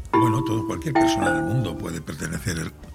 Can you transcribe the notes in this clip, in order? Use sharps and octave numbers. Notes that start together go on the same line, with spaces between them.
D#4 E4 G4 B5
E4 E5 G5
D4 C5